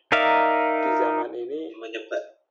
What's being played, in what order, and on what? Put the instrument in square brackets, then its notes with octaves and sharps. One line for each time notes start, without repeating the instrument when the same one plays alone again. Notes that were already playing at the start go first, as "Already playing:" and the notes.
[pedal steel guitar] D#4 A#4 D5 E5 F5